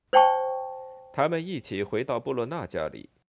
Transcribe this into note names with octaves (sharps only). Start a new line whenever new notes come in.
C5 C#5 G5 A5 C#6